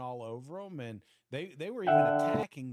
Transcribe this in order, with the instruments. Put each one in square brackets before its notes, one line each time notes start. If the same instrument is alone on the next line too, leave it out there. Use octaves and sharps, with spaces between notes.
[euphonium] D3 [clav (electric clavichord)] E5 F#5 G5